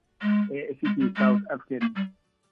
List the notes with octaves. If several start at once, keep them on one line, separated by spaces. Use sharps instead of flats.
G#3
G#3
G3
G#3
A#3
G3